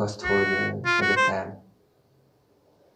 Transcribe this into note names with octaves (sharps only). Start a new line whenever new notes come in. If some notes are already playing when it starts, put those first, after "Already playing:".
F#4
F4
F#4
C5